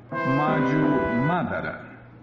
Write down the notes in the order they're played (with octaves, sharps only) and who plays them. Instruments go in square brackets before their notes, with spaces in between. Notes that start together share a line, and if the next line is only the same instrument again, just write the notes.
[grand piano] E3 [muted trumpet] C5
[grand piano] G3 C4 [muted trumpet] B4
[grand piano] E3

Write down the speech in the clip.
Madhu Madara.